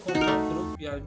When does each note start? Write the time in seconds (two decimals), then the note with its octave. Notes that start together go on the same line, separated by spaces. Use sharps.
0.08 F#4
0.15 D#4
0.21 A#4
0.28 A3